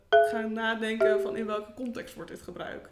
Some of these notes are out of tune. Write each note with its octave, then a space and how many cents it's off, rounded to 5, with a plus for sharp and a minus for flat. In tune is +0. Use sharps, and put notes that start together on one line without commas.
G#4 +35 E5 +45
G4 +0 E5 -20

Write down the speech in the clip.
gaan nadenken van in welke context wordt dit gebruikt.